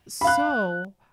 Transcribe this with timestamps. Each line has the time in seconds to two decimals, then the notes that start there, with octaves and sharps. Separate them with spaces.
0.21 B5
0.24 F5
0.27 F#6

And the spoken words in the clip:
So